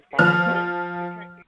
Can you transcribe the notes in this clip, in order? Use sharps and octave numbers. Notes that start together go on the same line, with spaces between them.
F3 F6